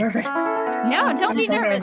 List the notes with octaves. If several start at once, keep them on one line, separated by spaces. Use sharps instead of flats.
C#4
E4
A4
A4
B3